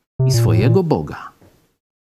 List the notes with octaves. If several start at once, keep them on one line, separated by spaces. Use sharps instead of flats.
C3
A#2
A2
A#2